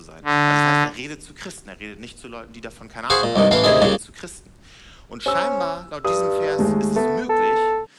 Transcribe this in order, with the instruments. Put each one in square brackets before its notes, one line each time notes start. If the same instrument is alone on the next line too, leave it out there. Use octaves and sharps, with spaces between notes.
[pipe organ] D3
[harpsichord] F#4 G#4 C5 F5 F#5
A#2
C2 G2 D#3
A1 E3 B4 F5
D2 C3 D#3 E4 G#4
A#2 C#3 G3
[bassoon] C#4 [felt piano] C5 E6
[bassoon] G2 [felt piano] D#6
[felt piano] D#2 G#3 A3
[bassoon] A3 [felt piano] B3
[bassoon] A4